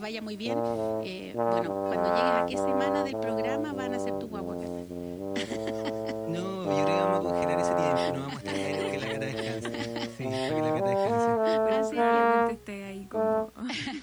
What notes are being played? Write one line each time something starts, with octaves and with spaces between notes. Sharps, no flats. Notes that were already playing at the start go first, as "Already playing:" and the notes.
A#2
A2
A#2
G2
F2
G2
A2
G2
F2
F2
G2
A2
G2
F2
G2
A2
A2
A#2
C3
D#3
G3
A#3
A3
A#3
A3